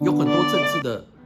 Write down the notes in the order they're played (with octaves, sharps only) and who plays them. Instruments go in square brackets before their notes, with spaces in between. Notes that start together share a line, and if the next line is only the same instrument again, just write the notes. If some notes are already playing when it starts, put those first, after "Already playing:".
Already playing: [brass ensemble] D3 B3 D4
[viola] D5